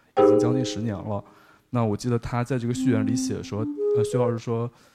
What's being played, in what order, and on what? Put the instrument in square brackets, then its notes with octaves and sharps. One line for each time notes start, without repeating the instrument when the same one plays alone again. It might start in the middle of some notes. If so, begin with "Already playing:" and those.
[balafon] D#4 G4 G#4 A#4 C5 G5
[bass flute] C4
D4
G#4
B4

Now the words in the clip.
已经将近十年了。那我记得他在这个序言里写说。呃，徐老师说，